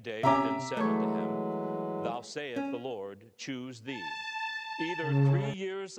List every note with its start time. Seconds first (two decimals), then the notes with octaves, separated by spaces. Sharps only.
0.23 C3 C#4 E5 A#5 D6
0.77 E3 F#3 G#3 A3 C#5
2.56 C#4
3.85 A5
4.64 A5
5.01 C#3